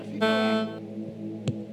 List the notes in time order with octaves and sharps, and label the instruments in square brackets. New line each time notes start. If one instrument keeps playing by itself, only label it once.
[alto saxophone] A3